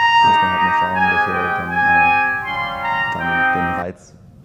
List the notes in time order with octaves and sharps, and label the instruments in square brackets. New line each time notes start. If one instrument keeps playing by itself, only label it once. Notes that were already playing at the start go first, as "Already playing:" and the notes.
Already playing: [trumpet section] A#5
A#3 D#4 G4
A#5
G#3 C4 G4 G#5
G5
C4 G4 G#5
G3 C#4 F4 C6
A#5
C4 D#4 G4 G5